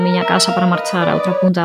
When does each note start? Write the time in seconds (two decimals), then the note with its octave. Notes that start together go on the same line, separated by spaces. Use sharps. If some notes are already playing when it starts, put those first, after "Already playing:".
Already playing: A#4
0.21 E5
0.48 F5
0.74 B4 D#5
1.01 D5
1.12 D#5
1.19 D5
1.27 C#5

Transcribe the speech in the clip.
miña casa para marchar a outra punta